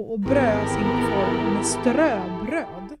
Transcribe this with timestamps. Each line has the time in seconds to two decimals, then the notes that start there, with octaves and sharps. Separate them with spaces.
0.26 G#1 E2 B3 C4 E4 G4 A4 A#4